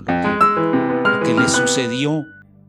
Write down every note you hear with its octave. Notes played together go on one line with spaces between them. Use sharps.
F2
G#3
G#3 E6
E3
C3
B3
G#3 F6
E3
C3 F6
B3 F#6